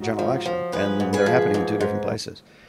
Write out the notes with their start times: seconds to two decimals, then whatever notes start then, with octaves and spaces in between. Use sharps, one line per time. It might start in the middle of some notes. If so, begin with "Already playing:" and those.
Already playing: G#2 F#4
0.19 F3
0.46 F3
0.72 G#2 G#4 B4
1.00 G#2
1.13 G#4 B4
1.26 F3
1.54 G#2
1.80 G#2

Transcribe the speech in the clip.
general election, and they're happening in two different places.